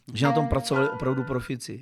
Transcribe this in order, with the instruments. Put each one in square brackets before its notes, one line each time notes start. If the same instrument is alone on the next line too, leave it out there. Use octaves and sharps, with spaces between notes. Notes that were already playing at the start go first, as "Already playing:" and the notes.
[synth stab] A#3
[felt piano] B4 A5 F6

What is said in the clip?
že na tom pracovali opravdu profici.